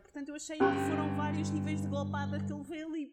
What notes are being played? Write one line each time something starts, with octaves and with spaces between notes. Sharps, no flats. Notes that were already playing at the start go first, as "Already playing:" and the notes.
G2 D3 C#4 G4 G5 C#6